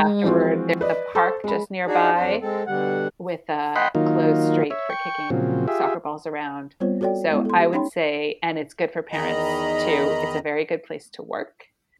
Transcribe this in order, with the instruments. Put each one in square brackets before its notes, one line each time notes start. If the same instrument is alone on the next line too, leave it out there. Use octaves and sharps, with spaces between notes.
[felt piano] E3 F3 G#3 C4 F4 F#4
B4 D5 D#5
A4 C5 A5 C6 C#6
G#3 B5
[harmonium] D4 D#4 F#4 G#4
F2 D4 C5
G#3 C4 A4
B2 D3 G3 F#5
[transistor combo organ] D#5 F#5 G5 B5 C6
D#3 F#3 A#3 D#4 F4
C#5 E5
G5 C#6
A#2 C#3 F3 F#3 C4
F4 G4 G#4 E5
[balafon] G3 B3 C4 F4 C5 C#5
F#4 A4 C#5 D5 G5
G#3 B3 E4
A4 C6
G4
C#4 D#4 C#5 G5 B5 C6
[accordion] E2 D#3 D#5 A#5 B5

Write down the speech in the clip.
afterward. There's a park just nearby with a closed street for kicking soccer balls around. So I would say, and it's good for parents too. It's a very good place to work